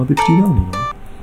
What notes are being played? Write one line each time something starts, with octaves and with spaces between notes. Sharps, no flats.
A4 D5 A#5
D5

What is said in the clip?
na ty přídavné, no.